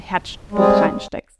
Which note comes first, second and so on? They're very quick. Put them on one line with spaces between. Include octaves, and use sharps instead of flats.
G#3 G3 C4 G#4